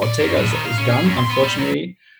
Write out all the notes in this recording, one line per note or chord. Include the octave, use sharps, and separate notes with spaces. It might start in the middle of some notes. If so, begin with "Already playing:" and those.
D5
F#2
A2
D#3
F5
C#4
G#4
F#2
C6
B3
G3
F#3